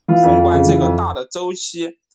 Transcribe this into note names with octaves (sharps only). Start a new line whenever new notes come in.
E3 F4
F2
F2
C#3
E3
F2